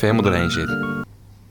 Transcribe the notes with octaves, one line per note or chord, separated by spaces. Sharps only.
B2 G3 A#3 D#6
E6
F6
F#6
D3 G3 A#3 F6
C#6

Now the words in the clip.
helemaal doorheen zit.